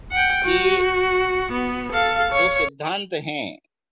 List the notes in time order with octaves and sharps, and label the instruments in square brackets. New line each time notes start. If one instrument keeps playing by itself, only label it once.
[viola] F#5 G5
F#4
B3
A4 F5
C#5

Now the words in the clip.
कि जो सिद्धांत हैं,